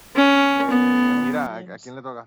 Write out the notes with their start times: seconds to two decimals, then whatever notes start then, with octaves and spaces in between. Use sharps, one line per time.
0.15 C#4
0.70 B3